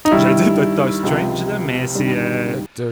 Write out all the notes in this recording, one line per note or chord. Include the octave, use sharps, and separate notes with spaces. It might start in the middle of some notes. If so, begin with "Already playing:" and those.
D#4
G2 D#3 G3 E4
C#2 C3 F3
G2 D#3 G3